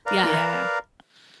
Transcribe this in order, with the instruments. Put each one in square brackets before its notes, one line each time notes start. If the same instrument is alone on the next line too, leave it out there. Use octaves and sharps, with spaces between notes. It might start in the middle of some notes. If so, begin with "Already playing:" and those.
[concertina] A#4 B4 D5 F5 A#5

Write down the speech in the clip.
Yeah. Yeah.